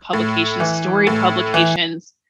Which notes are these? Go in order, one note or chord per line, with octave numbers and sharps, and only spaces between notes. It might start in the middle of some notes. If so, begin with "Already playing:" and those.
A2
E3
A2
E3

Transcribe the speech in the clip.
publications, storied publications,